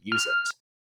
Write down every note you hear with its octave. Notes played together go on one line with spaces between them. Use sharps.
F6